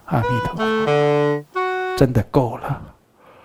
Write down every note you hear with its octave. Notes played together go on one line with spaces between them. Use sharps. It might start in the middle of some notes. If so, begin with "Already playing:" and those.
B4
A3
D3
F#4